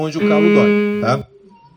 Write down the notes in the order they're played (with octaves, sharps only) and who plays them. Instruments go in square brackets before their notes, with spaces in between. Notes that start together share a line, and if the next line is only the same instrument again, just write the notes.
[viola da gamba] G#3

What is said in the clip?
onde o calo dói, tá?